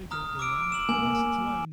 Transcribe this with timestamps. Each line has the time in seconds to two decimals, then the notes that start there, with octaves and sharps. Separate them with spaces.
0.11 A#5 D#6 F6
0.39 D6 E6 D7
0.72 E7 F#7
0.89 A#3 G#5 F#7